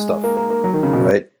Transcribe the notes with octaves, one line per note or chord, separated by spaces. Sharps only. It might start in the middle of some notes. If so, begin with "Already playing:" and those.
Already playing: G#3
A#3
A#3
A#3
F#3
D#3
C#3
B2